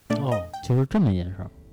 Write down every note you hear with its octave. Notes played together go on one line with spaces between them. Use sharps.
A#2 A3 D4 D5
D#5
G5